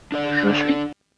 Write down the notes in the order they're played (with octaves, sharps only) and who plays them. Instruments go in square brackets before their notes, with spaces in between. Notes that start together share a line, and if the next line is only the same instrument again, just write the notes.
[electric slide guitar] D4 A4 D5